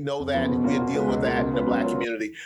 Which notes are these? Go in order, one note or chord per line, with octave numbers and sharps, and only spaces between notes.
F2
C#3 F3 B3
B2
A#3 F4 A#4 C#5
B2
G#3 C#4 F4 B4
C#2
B2 A#3 F4
C#3
G#3 B3 F4 B4
F#3
C#4 F4 A#4 C#5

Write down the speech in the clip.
know that, and we're dealing with that in the black community.